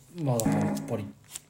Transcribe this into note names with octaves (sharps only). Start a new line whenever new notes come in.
D#3 G#3 C#4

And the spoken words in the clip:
まあだからやっぱり